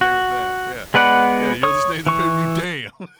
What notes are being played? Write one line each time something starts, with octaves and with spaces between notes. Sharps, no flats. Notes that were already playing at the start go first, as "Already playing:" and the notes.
F#4
G#3 B3 B4 D5 F#5
C#5 C#6 D#6
E3 C#6